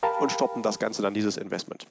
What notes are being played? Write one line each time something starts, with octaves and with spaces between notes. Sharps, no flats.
G4 A#4 F5 G5 A5 B5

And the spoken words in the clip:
und stoppen das Ganze dann, dieses Investment.